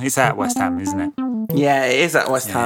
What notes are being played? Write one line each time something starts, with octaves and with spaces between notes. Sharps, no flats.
D3
C4
B3
C4
D4
C4
B3
A3
E3